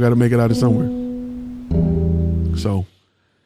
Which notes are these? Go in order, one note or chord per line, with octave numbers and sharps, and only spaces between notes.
B3
E2 G3